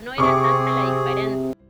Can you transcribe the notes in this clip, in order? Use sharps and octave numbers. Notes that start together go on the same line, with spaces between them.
C3 C4 G#4 C#6 D6